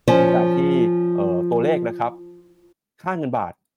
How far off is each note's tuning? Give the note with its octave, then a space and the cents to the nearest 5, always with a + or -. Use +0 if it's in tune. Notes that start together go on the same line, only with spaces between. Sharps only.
F3 +0 C#4 +0